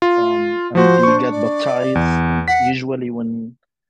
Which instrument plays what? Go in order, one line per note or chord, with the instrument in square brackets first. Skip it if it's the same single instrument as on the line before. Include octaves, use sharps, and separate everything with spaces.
[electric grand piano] F4
[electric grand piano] F3 F#4 [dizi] C5
[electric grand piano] D4 C#6
[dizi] D5
[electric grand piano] E2
[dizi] F#5 [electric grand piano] B6